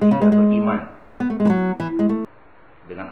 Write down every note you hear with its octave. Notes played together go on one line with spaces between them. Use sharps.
G#3
C#3
G#3
G#3
B3
A3
G#3
E3
F#3
E3
G#3
A3